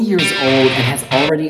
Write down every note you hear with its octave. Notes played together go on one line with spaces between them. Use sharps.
G3
A2 C3
D2 A3